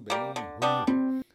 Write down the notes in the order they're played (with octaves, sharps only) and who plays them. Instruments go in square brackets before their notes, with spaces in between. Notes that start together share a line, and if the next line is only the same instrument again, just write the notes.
[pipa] G3 A#3
D3
G3 B3 D4
[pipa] G3 [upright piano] C4